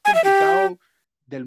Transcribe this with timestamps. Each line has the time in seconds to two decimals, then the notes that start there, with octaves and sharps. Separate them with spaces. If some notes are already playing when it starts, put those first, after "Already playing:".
0.05 G#5
0.15 E5
0.24 G4